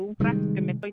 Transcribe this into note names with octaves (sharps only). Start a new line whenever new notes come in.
C3 D#3 G3 G#3